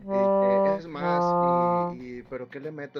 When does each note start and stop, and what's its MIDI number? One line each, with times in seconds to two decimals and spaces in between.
0.03 0.72 55
0.95 1.91 53